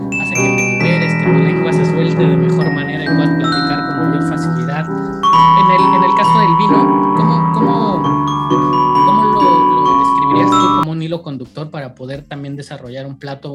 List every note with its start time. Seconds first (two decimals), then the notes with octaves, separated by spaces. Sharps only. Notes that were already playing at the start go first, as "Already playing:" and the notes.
Already playing: C#2 B2 G3 C#4
0.12 E7
0.35 B2 G3 C#4 D7
0.58 D7
0.80 E1 B6
0.91 A#6
1.02 B6
1.25 E2 C#3 F#3
1.71 E1
2.16 E2 C#3 F#3
2.61 F#1 A#6
3.06 F#2 E3 B3 D4 G6
3.44 E6
3.52 F#1 F#6
3.97 F#2 E3 B3 D4
4.43 E2
4.87 C#3 G3
5.23 C#6
5.33 E2 B5
5.78 C#3 G3 A#5
6.24 E2 B5
6.69 D3 G3 A#3 C#4
7.15 E2
7.59 D3 G3 A#3 C#4
8.04 D2 C#6
8.28 D6
8.50 D3 F#3 B3 C#6
8.73 B5
8.95 D2 B5
9.40 D3 F#3 B3 B5
9.86 C#2 C#6
10.31 B2 G3 B3 D4
10.52 E6
10.60 D6